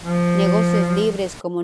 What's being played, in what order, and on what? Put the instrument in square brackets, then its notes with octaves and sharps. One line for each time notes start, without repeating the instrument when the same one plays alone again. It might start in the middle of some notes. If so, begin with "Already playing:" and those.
[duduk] F3